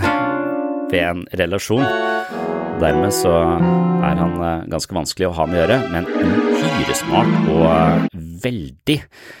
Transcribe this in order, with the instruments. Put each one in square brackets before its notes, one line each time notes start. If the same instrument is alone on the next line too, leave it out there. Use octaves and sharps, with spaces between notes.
[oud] C#4 D4 F4
[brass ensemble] A3 F4 F#4 [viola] C#5 F#5
[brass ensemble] E2 F#3 [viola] A#3 G#4
[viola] E3 [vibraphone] F#4 F#5 [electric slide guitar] B4
[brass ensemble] D3 C4 [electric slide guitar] F3 A#5 [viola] F4
[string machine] G4 E5
A#3 B3 D4 D#4 G#4
C#5 F5 G5 G#5 B5
E3 G3 A3 E4 F4
E3 G#3 A3 C4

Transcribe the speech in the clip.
ved en relasjon. Og dermed så er han eh, ganske vanskelig å ha med å gjøre, men uhyre smart og veldig,